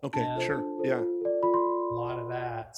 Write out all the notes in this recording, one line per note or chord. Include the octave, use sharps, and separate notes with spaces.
D4 A5
F4 A4 C5
D4
F4 A4 C5
F4
A4 D5
F4 B5
C6